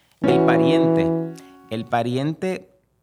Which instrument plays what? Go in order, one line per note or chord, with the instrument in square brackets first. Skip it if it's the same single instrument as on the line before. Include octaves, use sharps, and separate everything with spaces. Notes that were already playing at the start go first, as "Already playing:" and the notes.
[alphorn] E3 [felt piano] C#4 F#4